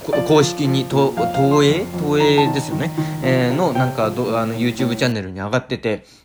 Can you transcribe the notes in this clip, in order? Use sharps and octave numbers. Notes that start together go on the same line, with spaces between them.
F3 D5
F3
F3
A#2
F2 F5
F5
F3
C6
F2
F2
D#3 A#5
A5
D#3
D#3
D#3
F3
C3
C3 G5
F3
A2
A2
A2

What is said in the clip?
公式に、東、映？東映ですよね。えー、の、なんか、あの、YouTube チャンネルに上がってて、